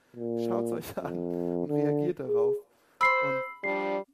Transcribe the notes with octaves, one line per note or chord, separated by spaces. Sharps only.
A#2
F2
D3
G#4
C5 B5 C6 E6 C7
F3 G3 D4 C7